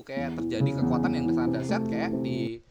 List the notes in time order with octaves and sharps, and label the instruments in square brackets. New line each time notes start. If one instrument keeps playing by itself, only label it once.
[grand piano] E2
E3
C#3
E2
E2
E3
C3
A3
E3
C3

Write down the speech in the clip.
kayak terjadi kekuatan yang sangat dahsyat kayak di